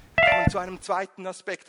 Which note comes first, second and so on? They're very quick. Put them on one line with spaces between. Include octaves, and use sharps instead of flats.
E5 F5 D5 A5